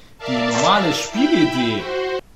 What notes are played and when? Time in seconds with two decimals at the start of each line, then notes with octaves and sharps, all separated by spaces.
0.18 A#4 D5 E5 F5 A5
1.09 E4 E5 G5 B5
1.75 F#4 C5